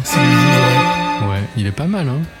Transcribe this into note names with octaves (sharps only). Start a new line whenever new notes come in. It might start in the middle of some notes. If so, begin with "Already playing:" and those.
F3 D4 A5 D#6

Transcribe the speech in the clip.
c'est du Vouvray. Ouais, il est pas mal, hein